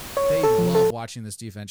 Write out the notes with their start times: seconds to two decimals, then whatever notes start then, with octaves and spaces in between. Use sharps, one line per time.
0.17 C#5
0.43 A4
0.58 F3
0.75 A4